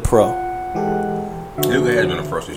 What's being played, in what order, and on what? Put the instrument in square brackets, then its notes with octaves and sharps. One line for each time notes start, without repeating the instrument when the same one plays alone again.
[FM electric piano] F4 [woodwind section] F#5
[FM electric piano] E3 G4 A4 [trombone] G#3
[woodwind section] B2 E3 F3 [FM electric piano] D3 E5 [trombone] F#4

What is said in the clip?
pro. Luka has been a pro since